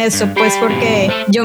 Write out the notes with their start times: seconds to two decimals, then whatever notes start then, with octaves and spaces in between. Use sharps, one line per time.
0.13 G2
0.36 G3 G4 G5 B5 C7
0.69 F2 G#2 B2
1.09 A3 A4 C5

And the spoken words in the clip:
eso, pues porque yo